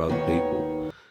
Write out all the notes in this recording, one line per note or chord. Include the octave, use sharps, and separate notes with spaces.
D#2 D#3 B3 C#5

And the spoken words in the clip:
other people.